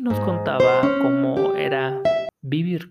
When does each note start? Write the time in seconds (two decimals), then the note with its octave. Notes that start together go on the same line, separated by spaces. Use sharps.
0.10 G#2
0.60 C5
0.83 C#4
1.37 G4
2.05 E5